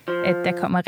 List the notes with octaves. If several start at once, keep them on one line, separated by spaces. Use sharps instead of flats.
F3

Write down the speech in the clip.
at der kommer